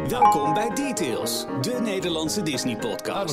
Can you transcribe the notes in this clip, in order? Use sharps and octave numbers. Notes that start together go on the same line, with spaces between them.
G#5 C6